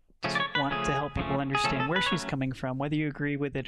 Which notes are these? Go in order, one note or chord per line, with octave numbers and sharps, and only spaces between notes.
C#3 F3 A3 C#4
D5
C#5
B4
C#3 F3 A3 C#4 G#4
C#3 F3 A3 C#4
G#4
C#3 F3 A3 C#4 A4
A4
B4
C#5
F#3 A3 C#4